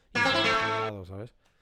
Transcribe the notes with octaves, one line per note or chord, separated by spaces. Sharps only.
A#3
C4
E4
A3